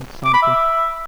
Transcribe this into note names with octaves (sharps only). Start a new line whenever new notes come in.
D6
B5
E5